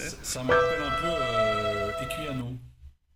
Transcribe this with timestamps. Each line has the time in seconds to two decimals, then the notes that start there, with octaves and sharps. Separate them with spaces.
0.49 B4 E5 D6 G6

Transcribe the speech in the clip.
Ça me rappelle un peu euh, Equiano.